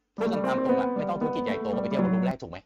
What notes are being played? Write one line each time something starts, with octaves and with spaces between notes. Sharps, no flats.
G3
A3
G3
C4
C4
B3
G3
B3
A3
G3
G3
F#3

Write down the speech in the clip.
พูดกันตามตรงอะไม่ต้องธุรกิจใหญ่โตก็ไปเที่ยวกับลูกได้ถูกไหม